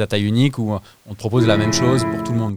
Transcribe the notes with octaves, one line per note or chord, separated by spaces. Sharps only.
F2 A2 C#3 E4